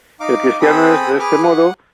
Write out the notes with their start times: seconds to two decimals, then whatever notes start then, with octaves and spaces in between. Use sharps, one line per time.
0.20 D#4 F5 D6
0.61 C4 G#4 A4 B5 D#6
1.19 G#4 B4 D6 F6
1.43 F#5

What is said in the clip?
El cristiano es, de este modo,